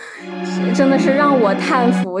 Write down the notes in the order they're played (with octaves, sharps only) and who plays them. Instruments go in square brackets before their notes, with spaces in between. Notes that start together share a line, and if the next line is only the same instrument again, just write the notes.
[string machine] F#3 D4 F4 G#5
F5
F3 G#3 D4 F4 F5
F#3 B3 D4 G#5
F#5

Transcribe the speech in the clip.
真的是让我叹服。